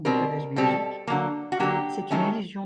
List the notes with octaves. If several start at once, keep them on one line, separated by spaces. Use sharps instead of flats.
B2 G3 C4 A#4
B2 G3 C4 A4
D3 F#3 A#3
F#4
D3 F#3 A#3 G4
D#3 F#3 A3 C#4